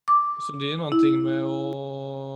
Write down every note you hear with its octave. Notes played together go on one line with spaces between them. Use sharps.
D6
E4